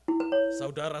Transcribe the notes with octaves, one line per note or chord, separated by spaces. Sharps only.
E4
B4
C#5